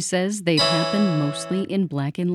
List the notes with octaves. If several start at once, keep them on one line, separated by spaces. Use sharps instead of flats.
E3 C#4 B5